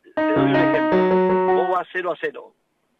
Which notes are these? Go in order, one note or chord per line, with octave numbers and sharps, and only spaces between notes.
D#4
C#3
D#4
D#4
F#3
F#3
F#3
F#4